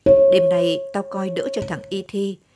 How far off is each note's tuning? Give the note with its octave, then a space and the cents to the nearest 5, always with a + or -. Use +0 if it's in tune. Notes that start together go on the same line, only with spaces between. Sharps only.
C#5 -25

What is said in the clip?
Đêm nay tao coi đỡ cho thằng Y Thi,